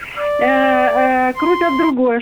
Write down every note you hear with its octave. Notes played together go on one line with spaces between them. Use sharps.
D5
C6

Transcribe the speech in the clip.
да? Э, крутят другое.